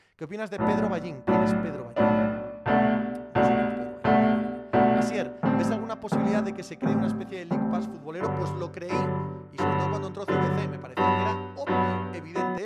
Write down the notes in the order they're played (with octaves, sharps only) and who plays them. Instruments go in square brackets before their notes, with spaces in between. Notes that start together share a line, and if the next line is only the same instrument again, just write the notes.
[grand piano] B1 A2 F#3 B3 D4
B1 A2 F#3 B3 D4
B1 A2 F#3 B3 D4
C2 B2 A3 D4 F#4
C2 B2 A3 D4 F#4
C2 B2 A3 D4 F#4
C2 B2 A3 D4 F#4
A1 A2 G3 C4
A1 A2 G3 C4
A1 A2 G3 C4
A1 A2 G3 C4
G2 D3 F#3 B3
G2 D3 F#3 B3
G2 D3 F#3 B3
G2 D3 F#3 B3
G2 F#3 B3
G2 F#3 B3
F#3 B3